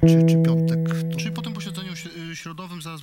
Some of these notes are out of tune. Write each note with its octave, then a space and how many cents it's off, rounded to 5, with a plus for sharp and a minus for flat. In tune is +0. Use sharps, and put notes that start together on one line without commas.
E3 -10